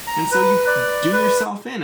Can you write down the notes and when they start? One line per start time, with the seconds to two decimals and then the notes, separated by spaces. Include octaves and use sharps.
0.07 A#5
0.31 B4
0.67 D5
1.12 B4